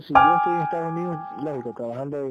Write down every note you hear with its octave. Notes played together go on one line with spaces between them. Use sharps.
G5 G#5 D6 F6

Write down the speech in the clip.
si yo estoy en Estados Unidos, lógico, trabajando de